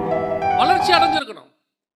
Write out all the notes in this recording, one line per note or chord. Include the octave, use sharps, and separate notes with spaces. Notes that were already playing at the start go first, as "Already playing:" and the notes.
Already playing: G#2 E3 G3 B3
E5
E5
G5
F#5
G5
G#5
G5